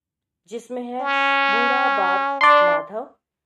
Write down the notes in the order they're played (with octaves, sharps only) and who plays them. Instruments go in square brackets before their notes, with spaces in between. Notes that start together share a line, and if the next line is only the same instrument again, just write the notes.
[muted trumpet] C#4
[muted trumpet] D4 [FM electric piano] D5 C6